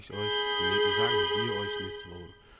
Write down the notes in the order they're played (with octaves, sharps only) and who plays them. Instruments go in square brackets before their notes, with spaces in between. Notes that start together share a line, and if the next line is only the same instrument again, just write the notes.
[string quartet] G#4 B5 G6